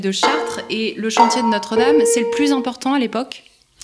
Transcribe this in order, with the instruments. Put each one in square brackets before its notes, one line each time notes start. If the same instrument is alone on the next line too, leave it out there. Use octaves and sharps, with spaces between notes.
[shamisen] A#3 F4 A4
A3 A#5
[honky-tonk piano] A#4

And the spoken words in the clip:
de Chartres. Et le chantier de Notre-Dame, c'est le plus important à l'époque.